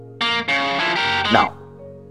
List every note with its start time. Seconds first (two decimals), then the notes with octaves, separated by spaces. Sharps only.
0.21 A#3
0.49 C#3
0.79 F3 E4
0.96 G4 A#4
1.25 G#3